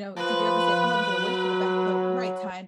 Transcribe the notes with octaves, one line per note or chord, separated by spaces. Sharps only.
F3 B4
F#3